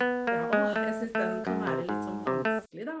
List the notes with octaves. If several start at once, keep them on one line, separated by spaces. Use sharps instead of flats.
B3
A#3
G#3
A3
A3
F#2
C3
G#2
C3
A3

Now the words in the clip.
ja, å, jeg syns den kan være litt sånn vanskelig, da.